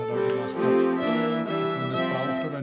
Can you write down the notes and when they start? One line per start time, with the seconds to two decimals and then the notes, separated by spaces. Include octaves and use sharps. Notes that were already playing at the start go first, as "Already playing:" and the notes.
Already playing: A4
0.09 G3 C4
0.54 F3 A3 C4 G4
1.00 E3 A#3 D4 E5
1.45 E3 G3 D4 E5
1.92 F3 C4 E5